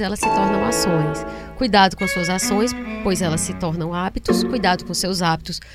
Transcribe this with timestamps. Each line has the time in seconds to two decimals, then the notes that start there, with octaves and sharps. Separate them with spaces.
0.23 D#2 E3 A3 C#4 A5
2.00 C#5
2.41 B3
2.86 A3
3.21 F#2
4.28 F#3 A#3 F4 F#4 A4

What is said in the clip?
elas se tornam ações. Cuidado com suas ações, pois elas se tornam hábitos. Cuidado com seus hábitos,